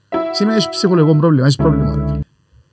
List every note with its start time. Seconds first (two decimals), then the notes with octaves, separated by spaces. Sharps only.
0.12 E4 F#4 E5
1.59 C#2 D3 C#4 E4